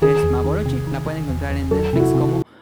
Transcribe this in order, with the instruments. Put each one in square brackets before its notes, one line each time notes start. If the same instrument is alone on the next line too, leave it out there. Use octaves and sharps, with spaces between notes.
[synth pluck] D#3 [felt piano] G#4
[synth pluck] E2
D#3
C3
D#3
D#3
E2
E2
[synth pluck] F#3 [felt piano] A4
[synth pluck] C3 [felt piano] E4
[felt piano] F#4
[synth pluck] C3